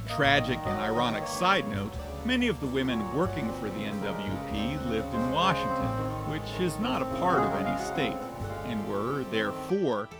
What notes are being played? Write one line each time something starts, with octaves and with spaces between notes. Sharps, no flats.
A#3 D#5
D#3 D#5
F#3 D#5
D#3 D#5
A#3 C#5
C#3
F#3
C#3
A#3
A#2
F#3 C#5
A#2
C4
C#3
G#3 A#4
C#3
C4
C#3
G#3 C5
C#3
C4
D#3
G#3
D#3
C4
C#3
F#4
G#3 G#4
A#4
C#3 F5
F#5
C4
A#2
G#3 F5
A#2
C4
D#3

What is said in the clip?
tragic and ironic side note, many of the women working for the NWP lived in Washington, which is not a part of any state, and were, therefore,